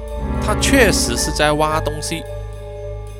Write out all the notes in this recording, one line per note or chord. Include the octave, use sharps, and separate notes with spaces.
C#2 B2 G3 C#4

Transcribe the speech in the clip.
：“他确实是在挖东西，